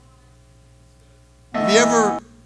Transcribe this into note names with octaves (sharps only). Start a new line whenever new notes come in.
E3 A3 B3 D#5 E5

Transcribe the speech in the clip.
Have you ever